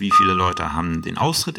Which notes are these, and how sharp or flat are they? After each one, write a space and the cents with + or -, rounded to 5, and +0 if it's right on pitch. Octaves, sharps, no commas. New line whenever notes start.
D#6 -15